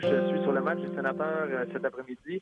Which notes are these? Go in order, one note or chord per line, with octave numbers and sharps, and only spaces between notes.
F3 G3